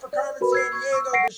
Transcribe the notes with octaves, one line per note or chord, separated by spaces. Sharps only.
D5
F#4 A#4 B4 B5
E6 G#6 C7
C#6 G#6
C#6 E6
F#5 A#6 C7 D7